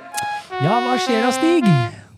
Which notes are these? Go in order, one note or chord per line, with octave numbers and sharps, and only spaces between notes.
G#5
F#4
C4
F4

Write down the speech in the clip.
Ja, hva skjer da, Stig?